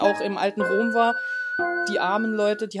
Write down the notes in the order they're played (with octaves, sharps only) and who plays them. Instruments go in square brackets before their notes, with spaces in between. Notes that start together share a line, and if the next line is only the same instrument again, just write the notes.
[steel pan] D#4 G#5
[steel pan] C5 [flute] F#6
[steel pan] F4